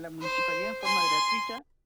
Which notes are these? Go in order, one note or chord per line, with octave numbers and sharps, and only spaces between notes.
C5
G#5 C6